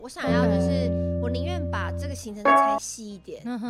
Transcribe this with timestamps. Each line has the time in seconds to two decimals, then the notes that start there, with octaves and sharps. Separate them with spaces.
0.24 F2 D5
2.45 C#4 C#5 E5